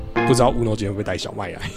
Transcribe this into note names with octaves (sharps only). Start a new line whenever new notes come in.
A#2 F4 G#5